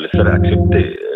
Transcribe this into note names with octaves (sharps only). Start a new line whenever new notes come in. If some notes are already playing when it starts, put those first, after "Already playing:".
E2 G2 F3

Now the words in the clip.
faire accepter